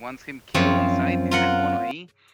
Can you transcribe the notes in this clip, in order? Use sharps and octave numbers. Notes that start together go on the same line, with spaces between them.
F#2 F3 C4 C#5
F4 A#4 F#5